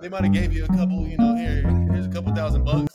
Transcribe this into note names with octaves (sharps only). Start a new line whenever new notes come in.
G2
F1
F#3
D#1
A#3
F1
F2
F#2
G#2
B1
D3